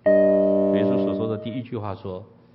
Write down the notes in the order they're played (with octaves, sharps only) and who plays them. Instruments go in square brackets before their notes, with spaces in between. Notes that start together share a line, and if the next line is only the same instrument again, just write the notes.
[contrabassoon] G2 [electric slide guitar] D#5